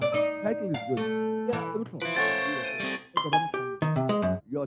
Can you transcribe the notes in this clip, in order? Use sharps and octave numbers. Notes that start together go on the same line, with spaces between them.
D5
D#4
F5
A3
E3
F3 E4 B4 D7
A3 C#4 C5 C#5 F#5 A6
D#7
G3 C4
C6
G#5
G4
D#3
C3
G#3
F#2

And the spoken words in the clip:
a gago Title is good, but be a servant. boe ba motlhanka Your